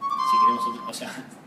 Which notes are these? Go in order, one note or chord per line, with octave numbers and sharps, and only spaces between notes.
C#6
D6
C6